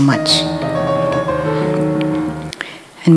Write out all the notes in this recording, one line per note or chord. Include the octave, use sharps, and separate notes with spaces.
D#3 D#5
E2
E2
C3 D#5
C#5
E2
C#5
E2
D#2 C#5
D#2 C5
D#2 A4
F#3
D#3
D#3
D#2
D#3